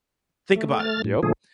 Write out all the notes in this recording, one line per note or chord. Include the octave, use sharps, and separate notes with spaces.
A3
A3 F6 A6
A2
A#2 D3 F3 A3 G#4